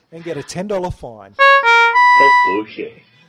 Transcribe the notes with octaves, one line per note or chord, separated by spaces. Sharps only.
C#5
A#4
B5